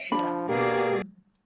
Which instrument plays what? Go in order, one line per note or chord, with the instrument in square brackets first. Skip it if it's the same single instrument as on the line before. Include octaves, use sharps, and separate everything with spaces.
[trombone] F3 [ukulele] D4 B5
[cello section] B2 G#4 D5 [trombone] A#3 [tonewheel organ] G4